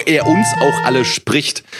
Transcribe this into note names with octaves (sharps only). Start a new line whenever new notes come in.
A#2 D3 F5 A5
E3 A#4